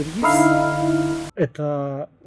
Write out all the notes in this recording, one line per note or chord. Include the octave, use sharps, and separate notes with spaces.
D3 D#4 E4 F5